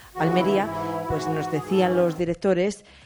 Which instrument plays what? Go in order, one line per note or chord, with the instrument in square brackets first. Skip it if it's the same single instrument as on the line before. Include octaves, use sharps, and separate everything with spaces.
[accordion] D#2 C#3 E3 F#4
E4
G#2 E3 E4
G#2 E3 F#4
G#2 E3 G#4
A4
C#4
D#3 C4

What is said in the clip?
Almería, pues nos decían los directores